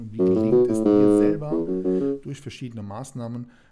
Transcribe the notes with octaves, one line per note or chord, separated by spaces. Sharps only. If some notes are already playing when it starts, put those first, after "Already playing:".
F#2
A2
B2
A2
G#2
E2
F#2
F#2
C#3